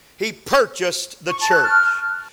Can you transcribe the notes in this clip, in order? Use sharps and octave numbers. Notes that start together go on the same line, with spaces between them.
C#6
A5
F#6
F6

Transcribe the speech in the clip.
He purchased the church.